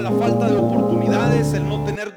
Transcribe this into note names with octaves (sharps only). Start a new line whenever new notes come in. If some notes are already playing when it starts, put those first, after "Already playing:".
Already playing: A#2
G#3 C4
A#2
G#3 C4
A#2
G#3 C4
A#2
G#3 C4
D2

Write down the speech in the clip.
la falta de oportunidades, el no tener